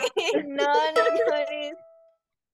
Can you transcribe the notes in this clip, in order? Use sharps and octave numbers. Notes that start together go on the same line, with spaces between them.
G#4 E5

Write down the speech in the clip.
no, no llores.